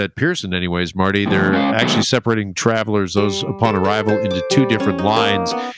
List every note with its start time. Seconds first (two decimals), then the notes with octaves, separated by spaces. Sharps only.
1.26 A2 D3 E3 F3
1.52 G#3 C#4 C#5 F5
1.82 C3 D#3 F#3 G#3 A3 B3
3.17 G3
3.65 A4
3.85 A4
4.09 C5
4.31 D6
4.51 G3
4.80 C#4
4.98 D#4
5.17 A#3
5.51 B3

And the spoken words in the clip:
at Pearson, anyways, Marty, they're actually separating travelers, those upon arrival, into two different lines.